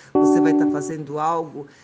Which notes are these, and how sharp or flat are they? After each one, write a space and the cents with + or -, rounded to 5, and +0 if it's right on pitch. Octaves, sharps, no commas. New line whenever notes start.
D4 +0 F#4 +30